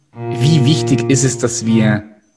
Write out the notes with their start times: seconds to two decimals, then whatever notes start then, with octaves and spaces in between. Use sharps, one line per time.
0.14 A#2
1.64 C3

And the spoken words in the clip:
wie wichtig ist es, dass wir